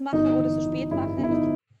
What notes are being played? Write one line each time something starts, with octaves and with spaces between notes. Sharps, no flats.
G1 D#4
E3
E3
G2 E4
G1
E4
D#4